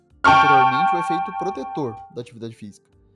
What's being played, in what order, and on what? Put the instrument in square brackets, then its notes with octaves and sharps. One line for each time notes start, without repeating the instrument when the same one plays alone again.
[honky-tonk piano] G5 A5 C#6 F6